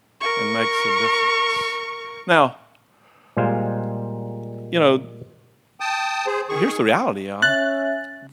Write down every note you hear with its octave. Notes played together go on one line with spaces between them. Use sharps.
A#4 C#6
A#2 G3 G#3 C5 F5 G#5
G5 A5 D#6
G#4 C5
D#3 G#4 C#6
C#4 E5 F#6 A6